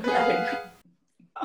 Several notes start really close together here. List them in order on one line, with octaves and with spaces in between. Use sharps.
B4 G#4 F#5 F5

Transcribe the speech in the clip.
la verdad.